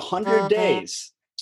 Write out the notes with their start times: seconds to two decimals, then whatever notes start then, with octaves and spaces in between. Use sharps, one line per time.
0.24 G3
0.56 F#3